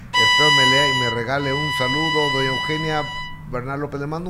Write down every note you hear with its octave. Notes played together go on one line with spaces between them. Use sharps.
B5
B5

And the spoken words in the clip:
Espero me lea y me regale un saludo. Doña Eugenia Bernal López, le mando